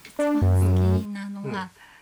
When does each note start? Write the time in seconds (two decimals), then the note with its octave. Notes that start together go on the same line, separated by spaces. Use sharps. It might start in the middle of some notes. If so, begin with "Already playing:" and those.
0.19 D4
0.42 F#2